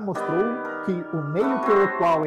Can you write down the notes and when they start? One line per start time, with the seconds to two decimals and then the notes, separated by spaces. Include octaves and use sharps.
0.15 D#3 G3 B3 D5
0.65 A#4
1.41 A3 B3 B4 C#6
1.63 F#3 C4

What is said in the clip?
mostrou que o meio pelo qual